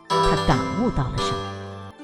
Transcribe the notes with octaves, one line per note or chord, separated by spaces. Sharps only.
G2 E3 G3 E4
G4
D4
C4
G2 G3 D4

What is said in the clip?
他感悟到了什么？